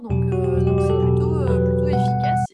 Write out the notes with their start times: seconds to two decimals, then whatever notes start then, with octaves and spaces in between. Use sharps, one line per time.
0.10 E2 B2 F#3 G4
0.32 F#4
0.44 G4
0.55 E2 B2 F#3
0.67 G4
0.78 G4
0.90 A4
1.01 E2 B2 F#3
1.47 E2 B2 F#3 B4
1.93 B2 G3 F#5
2.08 F#5
2.24 F#5